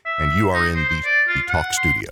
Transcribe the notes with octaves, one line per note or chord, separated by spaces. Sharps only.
E5
D#4
C5
C5
D5
F4
F#5
C6